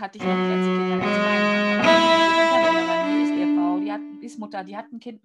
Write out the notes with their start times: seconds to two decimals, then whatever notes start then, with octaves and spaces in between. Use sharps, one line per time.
0.20 F#3
1.01 G#3
1.82 E4
2.63 E4
3.04 D4